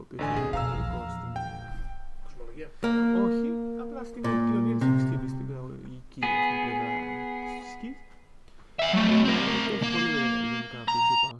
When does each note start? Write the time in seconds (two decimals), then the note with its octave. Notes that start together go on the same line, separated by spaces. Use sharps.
0.19 A1 D3 G#5
0.36 C3 G#4
0.53 F2 B2 F5 A#5 E6
0.73 A#1 E2
1.36 G5
2.84 A#3
4.24 A#2
4.81 C3
6.23 B3 G#4
8.79 E5 F#5
8.93 F#3 A3
9.24 C4 A#4
9.82 A#3
10.88 A#5